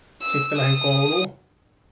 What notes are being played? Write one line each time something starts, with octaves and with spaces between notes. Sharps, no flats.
E6
D#6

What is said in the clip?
sitten lähden kouluun